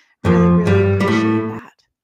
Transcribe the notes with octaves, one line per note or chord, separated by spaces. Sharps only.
F2 F3
G2 G3
G3
A2 A3